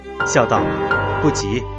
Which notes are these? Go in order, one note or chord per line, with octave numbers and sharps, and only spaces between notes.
F1 F6
F2 D#3 G3
F1 F6